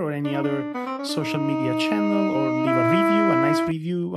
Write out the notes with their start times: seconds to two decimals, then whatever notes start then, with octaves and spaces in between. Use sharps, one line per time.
0.24 D4
0.34 D#4
0.44 D4
0.74 B3
0.86 C4
0.99 C#4
1.09 D4
1.21 D#4
2.67 E4